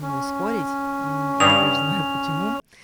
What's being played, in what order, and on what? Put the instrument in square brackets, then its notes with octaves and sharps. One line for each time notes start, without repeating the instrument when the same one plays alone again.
[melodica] C#4
[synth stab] G2 [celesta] D#6 [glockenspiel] F7